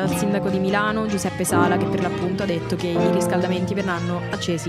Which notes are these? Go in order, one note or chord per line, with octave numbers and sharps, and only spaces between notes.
D3 F3 C4
A2 G3 D4
F3 A3 C4 F4